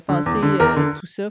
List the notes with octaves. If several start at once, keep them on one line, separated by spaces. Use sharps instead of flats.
D3
E2
D3
E2 A#4
D3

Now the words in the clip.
passé, euh, tout ça.